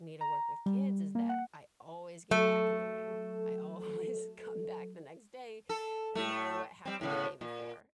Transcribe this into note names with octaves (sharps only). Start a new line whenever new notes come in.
A#5
G3
A#3
F#5
F#3 A3 A4
A4
A2 A3
G3 C4
A2 C#3 B3
A#2